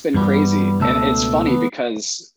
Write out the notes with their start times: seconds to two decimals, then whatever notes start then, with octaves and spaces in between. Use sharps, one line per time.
0.14 G2 E3 G3 B3
0.80 C#2 B2 A3 D4 A4
1.47 E3 B3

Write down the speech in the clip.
been crazy, and it's funny because